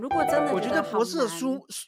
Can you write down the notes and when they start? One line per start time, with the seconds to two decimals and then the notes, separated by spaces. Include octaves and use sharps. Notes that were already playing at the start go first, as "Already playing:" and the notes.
0.11 G5
0.19 F#5
0.28 E5
0.37 D5 F#5
0.70 D5